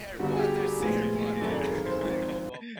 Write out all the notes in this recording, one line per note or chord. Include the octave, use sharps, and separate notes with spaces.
G1 G2 D3 G3 F#4
G#4
G4
G4
A#1 A2 F3 G#3 B3 G#4
G#1 F#2 D#3 F#3 A4
G#4
A#4
C5
G#1 G#2 F3